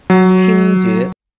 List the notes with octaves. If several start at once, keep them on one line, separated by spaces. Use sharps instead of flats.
F#3